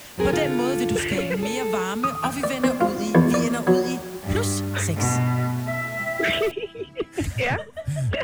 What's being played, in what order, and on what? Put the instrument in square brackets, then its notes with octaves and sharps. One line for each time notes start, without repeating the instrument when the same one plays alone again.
[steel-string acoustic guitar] F#3 C4 G#4 A#4
D3 F4
C#4 D4 F4 D5
G#4 A4
[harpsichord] D#6
G5
D5
C4
F4
E2
D5
F#3
[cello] G2
B2
E5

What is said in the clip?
På den måde vil du skabe mere varme, og vi vender ud i, vi ender ud i plus 6. Ja,